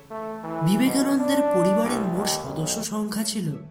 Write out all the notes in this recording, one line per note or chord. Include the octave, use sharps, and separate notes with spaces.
A3
E3
B2
D4
C2
D#2
B1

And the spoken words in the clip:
বিবেকানন্দের পরিবারের মোট সদস্য সংখ্যা ছিল